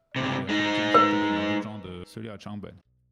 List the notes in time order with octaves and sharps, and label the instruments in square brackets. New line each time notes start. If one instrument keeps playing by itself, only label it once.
[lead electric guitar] C#2 C3
G#3 D#4
[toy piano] B4